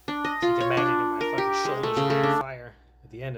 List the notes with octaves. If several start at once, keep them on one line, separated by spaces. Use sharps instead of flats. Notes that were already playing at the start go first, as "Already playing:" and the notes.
D4
D#5
F4
C#5
D4
A#4
G4
G#3
A3
C#3
A3
D4